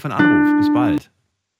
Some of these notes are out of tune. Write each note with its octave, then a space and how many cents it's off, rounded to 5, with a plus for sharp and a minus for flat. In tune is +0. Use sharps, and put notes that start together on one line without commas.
D4 +20